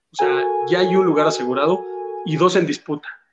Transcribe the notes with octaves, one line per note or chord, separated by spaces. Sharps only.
F#4 A4 A#4 G#5